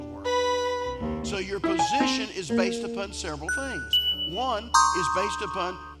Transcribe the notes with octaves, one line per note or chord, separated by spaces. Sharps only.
B4 B5
D#2
E4
G#5
C4
A#3
F#6
F#7
A#5 C6 C#6 D#6 G6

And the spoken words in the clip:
work. So your position is based upon several things. One is based upon